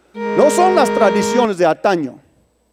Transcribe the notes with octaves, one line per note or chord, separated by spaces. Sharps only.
G#3 A#4